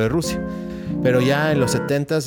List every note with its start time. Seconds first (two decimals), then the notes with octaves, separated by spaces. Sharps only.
0.24 F3 G#3 C4 F4 C5
0.86 D3 F3 A#3 D4
1.14 C#5
1.18 C5
1.50 C#3 F3 G#3 B4
1.61 A#4
1.71 A4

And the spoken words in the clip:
de Rusia. Pero ya en los 70s,